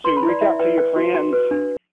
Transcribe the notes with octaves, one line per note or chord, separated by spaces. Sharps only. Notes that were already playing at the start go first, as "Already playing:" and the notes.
B4 C6
B5
E4
D5
E4 E5
B4 G5
B4 G5
F#4
F#4 G5
B4
D4